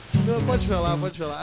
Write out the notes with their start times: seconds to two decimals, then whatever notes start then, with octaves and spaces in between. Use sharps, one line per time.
0.13 A2 D3 F#3 G#3
0.36 G#2 C#3
0.52 A#1 D#2 F#3
0.87 D3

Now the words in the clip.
Não, pode falar, pode falar.